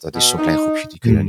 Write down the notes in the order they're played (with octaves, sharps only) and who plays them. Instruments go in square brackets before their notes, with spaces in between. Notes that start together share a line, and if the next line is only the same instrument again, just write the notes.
[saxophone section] B2
D#4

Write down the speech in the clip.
Dat is zo'n klein groepje. Die kunnen Hmm.